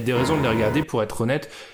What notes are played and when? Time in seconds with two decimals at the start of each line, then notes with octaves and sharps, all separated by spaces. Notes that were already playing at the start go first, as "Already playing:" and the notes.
0.15 F1 D#2 C#3 F3 G#3 A#4
0.29 A#4
0.55 B4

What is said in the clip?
des raisons de les regarder pour être honnête.